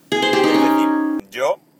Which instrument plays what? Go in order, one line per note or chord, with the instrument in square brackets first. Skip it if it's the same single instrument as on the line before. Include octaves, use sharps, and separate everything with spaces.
[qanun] G#4
C5
G4
D#4
C#4